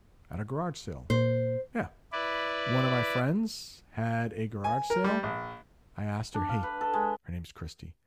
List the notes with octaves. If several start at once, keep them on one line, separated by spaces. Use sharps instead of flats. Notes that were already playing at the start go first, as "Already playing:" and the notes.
A#2 C5
E4 B4 D5
G#5
A#4
G3
A#1
D4
F5
B4
A4
G#3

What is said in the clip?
at a garage sale. Yeah. One of my friends had a garage sale. I asked her, hey, her name's Christy.